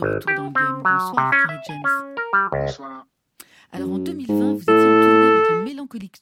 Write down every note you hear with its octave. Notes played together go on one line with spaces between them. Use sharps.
G#1
G4
C4
F#3
C3
C#4
E5
G#5
C#4
A#4
G3
C#2
F#2
G#2
A2 A4